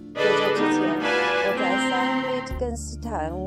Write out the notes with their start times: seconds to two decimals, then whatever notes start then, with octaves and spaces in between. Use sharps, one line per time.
0.17 D4 G#4 A4 B4 D5 D#5
0.56 G3 B3 D#4
1.01 F4 F#4 B4 D5 G#5 A5
1.55 C4 A#5 C6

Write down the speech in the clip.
在这之前，我在三维特根斯坦